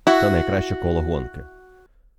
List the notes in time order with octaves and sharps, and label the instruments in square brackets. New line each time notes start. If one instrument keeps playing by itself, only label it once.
[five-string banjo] E4 [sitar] F#4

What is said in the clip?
Це найкраще коло гонки.